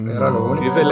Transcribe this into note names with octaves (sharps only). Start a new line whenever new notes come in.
F#3 B4
B3
C#5